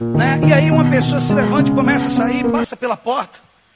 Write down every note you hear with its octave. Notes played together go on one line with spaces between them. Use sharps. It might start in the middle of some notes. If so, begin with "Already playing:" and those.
Already playing: A#2
D#3
D#3
B2
B2
G#3
C#3
B3
B3
A#3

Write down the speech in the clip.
né, e aí uma pessoa se levanta e começa a sair, passa pela porta.